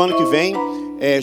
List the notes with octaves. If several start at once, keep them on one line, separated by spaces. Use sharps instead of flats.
E4 C5 D#5 E5 C#6
D4 B4 F#5 A#5 B5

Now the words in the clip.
ano que vem. É,